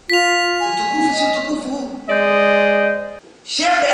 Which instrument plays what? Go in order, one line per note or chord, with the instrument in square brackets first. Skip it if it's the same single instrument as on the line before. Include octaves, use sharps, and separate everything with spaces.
[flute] F4 [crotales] B6 F7
[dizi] G#5
[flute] D#5
[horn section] G#3 C5 D5 D#5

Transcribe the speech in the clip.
utukufu si utukufu huu? Shekhe